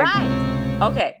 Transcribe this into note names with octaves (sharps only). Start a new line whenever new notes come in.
C#2 A2 C3 C4 C#5